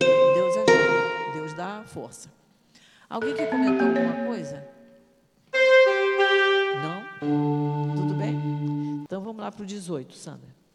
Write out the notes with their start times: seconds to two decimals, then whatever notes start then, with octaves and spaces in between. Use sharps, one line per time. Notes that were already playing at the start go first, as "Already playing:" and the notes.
0.01 C5
0.68 A#4
3.22 A4
3.39 E5
3.52 C4
3.67 G4
3.80 A#3
3.96 C#5
5.54 C5
5.86 G4
6.18 G4
7.22 D3 D4